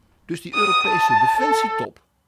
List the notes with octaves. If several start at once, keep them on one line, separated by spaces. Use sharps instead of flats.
D#6
A5
A4